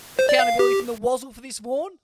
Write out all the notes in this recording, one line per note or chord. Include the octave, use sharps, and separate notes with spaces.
C5
D5
F5
F5
G4